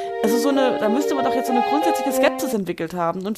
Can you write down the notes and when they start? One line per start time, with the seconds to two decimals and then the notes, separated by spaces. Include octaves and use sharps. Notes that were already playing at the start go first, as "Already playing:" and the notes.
Already playing: G4 F5
0.09 A#4
0.25 D4
0.55 G#4 D5
0.87 G4
1.03 A#4
1.18 F5
1.51 G#4 G5
1.82 G#4 C5
2.13 C4 C5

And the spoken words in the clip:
Also so eine, da müsste man doch jetzt so eine grundsätzliche Skepsis entwickelt haben und